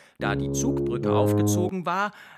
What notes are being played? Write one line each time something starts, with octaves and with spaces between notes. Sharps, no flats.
C#2
G#2